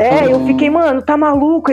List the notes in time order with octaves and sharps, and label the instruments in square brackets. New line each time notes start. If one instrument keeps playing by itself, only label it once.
[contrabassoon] D#3
F2
C3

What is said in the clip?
É, eu fiquei, mano, tá maluco?